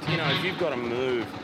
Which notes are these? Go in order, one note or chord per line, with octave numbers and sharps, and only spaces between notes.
D#3
D#3
F#3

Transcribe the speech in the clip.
You know, if you've got to move